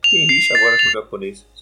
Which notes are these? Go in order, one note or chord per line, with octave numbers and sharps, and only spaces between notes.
F7
C7
A6
F7